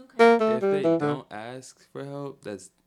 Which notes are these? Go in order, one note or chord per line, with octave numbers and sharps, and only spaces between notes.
A#3
A3
G3
E3
D3